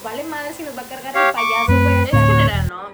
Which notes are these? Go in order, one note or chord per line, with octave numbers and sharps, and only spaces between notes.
G4 C#5 F5
C#6 D6
F#2 A3 C4 B4
D2 A2 C4 C#5
E1